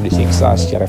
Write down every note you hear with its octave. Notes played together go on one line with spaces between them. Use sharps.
F2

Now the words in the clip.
disiksa secara